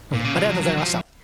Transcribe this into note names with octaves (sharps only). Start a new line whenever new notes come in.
A#2
C#3
F3
F#3
F#3
F3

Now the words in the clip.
どうもありがとうございました。